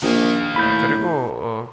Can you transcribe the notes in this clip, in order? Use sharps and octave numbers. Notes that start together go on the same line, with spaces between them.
A#1 D#3 A#3
A2 B5 G6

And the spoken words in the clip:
아, 그리고 어,